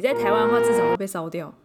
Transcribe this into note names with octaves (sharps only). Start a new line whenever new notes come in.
A#2 G3 B3 A#4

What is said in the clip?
在台湾的话，至少会被烧掉。